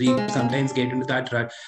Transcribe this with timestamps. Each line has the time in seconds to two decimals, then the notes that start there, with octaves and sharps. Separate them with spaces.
0.06 C4
0.17 G#3
0.28 G#3
0.39 A#3
0.50 D4